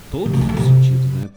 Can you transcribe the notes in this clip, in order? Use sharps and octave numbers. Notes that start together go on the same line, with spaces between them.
C3
A#3
G#3
A3
C3